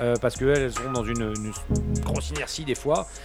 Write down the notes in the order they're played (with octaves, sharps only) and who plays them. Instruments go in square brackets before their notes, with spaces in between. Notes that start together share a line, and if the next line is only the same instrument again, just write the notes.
[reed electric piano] D#6
[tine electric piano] D2 [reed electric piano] B2 D#3 G#3